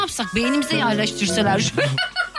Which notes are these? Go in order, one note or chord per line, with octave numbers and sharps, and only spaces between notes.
C#6 D#6 G#6
D5 D#5 C6 F6 A6 B6
C#3 A3 C4 G#4 C#5 F#6
F4
F#2 F#3 F4 B4 E5 F#6
G#2 B2 E3 A3